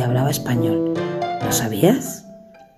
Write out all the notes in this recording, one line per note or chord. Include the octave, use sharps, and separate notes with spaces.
F1
E3
D3 F3 C4
F5
C2 B2 D#3 E3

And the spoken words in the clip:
hablaba español. ¿Lo sabías?